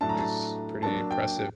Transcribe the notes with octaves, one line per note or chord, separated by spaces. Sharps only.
A2 F#3 A3 D4 A5
A#5
A5
F#3 A#3 D4 A5
G5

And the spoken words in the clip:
is pretty impressive.